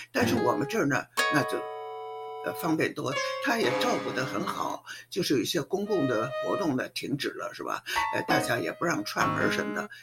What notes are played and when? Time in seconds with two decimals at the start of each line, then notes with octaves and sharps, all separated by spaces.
0.20 G2 A#2 E3 F3
0.37 G#4
1.17 A4 C#5 D#5 F#5 B5 C#6
3.12 C5 C#5
3.63 G2 C#3
5.88 D#5
6.31 D#5
7.96 A5 A#5 C#6 B6
8.28 A#3 C#4 D#4 C5 F#5
8.43 D#5
9.21 G#1 C#6 E6
9.41 G#3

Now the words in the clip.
但是我们这儿呢，那就呃方便多，他也照顾得很好，就是有一些公共的活动呢停止了，是吧？呃，大家也不让串门什么的。